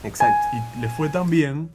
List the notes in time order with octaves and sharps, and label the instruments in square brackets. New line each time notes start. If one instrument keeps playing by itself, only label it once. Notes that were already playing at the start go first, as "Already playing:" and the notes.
[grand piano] G#5